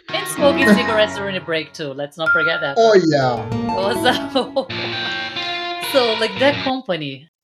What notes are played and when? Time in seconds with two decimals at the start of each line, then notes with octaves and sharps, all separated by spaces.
0.09 D#3 F#4
0.38 F#2 C#3 B3 E4 F4 B4 E5
0.62 C6 A#6
0.88 A#5 F6
2.26 F6
3.22 A4
3.37 A#2
3.52 A#3
3.69 A5
3.83 F#4
3.96 E4
4.09 C#4
4.70 A#2 F3
4.92 C#5 G5
5.36 F4
5.83 A#4 B4
6.37 A#2
6.52 F#2